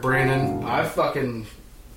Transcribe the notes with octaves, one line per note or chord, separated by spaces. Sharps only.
F#4
F5
E1
D6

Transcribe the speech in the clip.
Brandon. I fucking